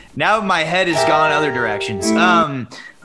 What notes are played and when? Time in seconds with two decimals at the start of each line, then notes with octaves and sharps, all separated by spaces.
0.93 G4 A#4 E5 G#5
2.00 A3 E4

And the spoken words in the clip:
Now my head has gone other directions. Um,